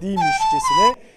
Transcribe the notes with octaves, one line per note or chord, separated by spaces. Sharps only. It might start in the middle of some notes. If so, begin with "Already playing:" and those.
A5
G5
A5
C6
B5